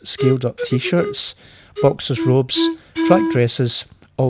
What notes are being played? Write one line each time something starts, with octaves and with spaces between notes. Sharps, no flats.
G#4
B4
G#4
F#4
G#4
G#4
E4
E4
E4